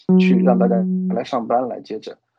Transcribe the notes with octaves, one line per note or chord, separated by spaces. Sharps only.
F#3